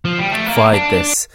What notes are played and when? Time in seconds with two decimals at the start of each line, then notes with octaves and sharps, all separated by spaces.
0.05 F3
0.18 G3
0.32 A3
0.46 A#3
0.73 D4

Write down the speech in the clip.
fight this.